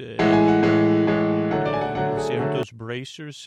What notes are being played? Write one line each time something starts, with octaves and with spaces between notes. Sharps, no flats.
A2 E3 G#3 F#5
G#5
F#5
A2 E3 G#3
A2 E3 G#3
D3 F#3 A3 F#5
D5
G#5
F#5
D3 F#3 A3 F#5
G#4
D3 F#3 A3 F#4